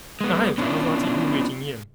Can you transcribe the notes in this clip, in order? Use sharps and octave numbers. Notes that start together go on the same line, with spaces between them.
G#3 B3
B3 C#4 D4 E4 F4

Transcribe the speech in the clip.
那他有讲到说他自己入狱经验，